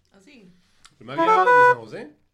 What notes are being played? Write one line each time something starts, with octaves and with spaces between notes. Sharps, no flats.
E4
A4
F#4
B4